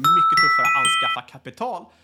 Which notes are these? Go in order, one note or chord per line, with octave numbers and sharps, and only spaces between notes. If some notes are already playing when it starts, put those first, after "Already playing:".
E6
B6
D#7
G7